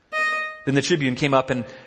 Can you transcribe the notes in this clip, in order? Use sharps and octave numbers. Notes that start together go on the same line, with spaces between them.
D#5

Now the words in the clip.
Then the tribune came up and